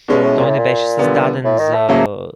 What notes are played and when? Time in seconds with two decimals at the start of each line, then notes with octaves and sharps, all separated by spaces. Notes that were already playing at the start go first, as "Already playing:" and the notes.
0.08 G2 B2 G#3 C#4
0.24 A2
0.39 A#2
0.48 A2
0.58 A#2
0.99 D3 G3 B3
1.44 A2
1.58 D#3
1.74 A3
1.88 C#3 F#3 A3 A#3 C#4